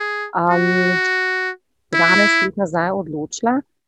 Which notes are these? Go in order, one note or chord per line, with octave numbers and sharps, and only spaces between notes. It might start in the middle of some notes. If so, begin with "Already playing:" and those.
Already playing: G#4
F#4
E4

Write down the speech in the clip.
um, 12 let nazaj odločila,